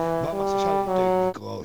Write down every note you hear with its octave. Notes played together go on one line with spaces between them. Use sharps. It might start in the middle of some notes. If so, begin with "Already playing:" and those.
Already playing: E3
G3
F#3